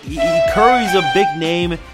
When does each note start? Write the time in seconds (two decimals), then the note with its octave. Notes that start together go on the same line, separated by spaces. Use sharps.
0.20 E5
0.54 F#5
0.88 G5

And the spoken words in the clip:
He, Curry's a big name,